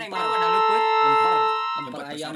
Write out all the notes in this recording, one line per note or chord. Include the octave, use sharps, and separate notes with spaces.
A4 A#5 C6 E6